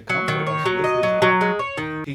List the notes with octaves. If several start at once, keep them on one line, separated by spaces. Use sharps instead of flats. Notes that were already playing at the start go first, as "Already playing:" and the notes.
F#3
D#3
C#5
F#3
D#5
F#3
F#3
G#3
C#5
D#3